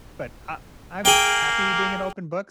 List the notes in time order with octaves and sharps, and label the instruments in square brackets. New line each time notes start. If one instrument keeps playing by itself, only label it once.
[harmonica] A#3 [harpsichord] G#4 G5